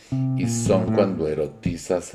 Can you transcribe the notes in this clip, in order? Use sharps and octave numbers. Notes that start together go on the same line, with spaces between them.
C3
A#2
A2
A2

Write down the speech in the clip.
Y son cuando erotizas